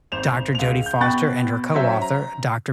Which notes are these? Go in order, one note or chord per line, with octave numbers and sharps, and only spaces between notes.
G#1 C5 E7 F7
C#2 F7
G6
B2 G5 B5 C#6 F#6 A6
F#3 C#4 C5 E5
A#5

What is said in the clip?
Dr. Jody Foster and her co author, Dr.